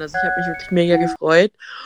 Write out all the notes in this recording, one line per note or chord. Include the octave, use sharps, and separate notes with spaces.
C#5 F#5 F#6 G#6
C#7
E4 F#5